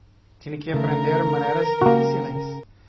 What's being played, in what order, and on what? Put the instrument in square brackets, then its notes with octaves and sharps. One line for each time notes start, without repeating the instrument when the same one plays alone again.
[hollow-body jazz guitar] C#3 A3 [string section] A#4
[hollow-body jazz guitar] C#3 G4 [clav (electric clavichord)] A#3 F#4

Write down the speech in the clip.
tiene que aprender maneras difíciles.